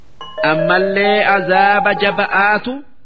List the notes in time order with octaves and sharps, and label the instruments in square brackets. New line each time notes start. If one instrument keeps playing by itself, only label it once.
[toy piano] C6
D#5
D5
D5
G5
C#5
G#5
G5
G#4
A#5
A#5